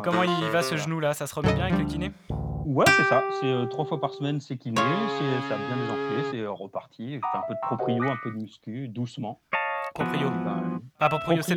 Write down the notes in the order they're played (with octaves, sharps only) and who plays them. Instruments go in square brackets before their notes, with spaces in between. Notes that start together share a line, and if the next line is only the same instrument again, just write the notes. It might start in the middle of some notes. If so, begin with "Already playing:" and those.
[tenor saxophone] A2
F4
A2
C3
[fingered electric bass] D#2 A2 C#3 [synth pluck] F#3 A4 D#5
[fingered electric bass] D2 D4 [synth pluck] F3 G3
[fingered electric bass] A1 D2
[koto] G4
[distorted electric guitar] C#3 [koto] F4 C#5 [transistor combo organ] G#4
[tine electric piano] F#5 G5 A#5 B5 D6 D#6
E5
G5 A#5 C6 C#6 E6
F#4 G4 A#4 C5 D#5 F#5
D6 D#6 F#6 A#6 B6 C#7
[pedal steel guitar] C#5 D#5 F5 A5
E3 F3 B3 F#4
E5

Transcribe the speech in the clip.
comment il va ce voilà. genou-là Ça se remet bien avec le kiné? Ouais, c'est ça. C'est euh, trois fois par semaine, c'est kiné. C'est ça a bien désenflé, c'est euh, reparti. Je fais un peu de proprio, un peu de muscu, doucement. Proprio. Puis, ben, Pas proprioception.